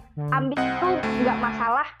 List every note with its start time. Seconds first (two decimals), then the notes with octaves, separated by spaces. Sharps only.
0.16 D3
0.56 C2 C4 D#5 F#5
1.03 D2 A3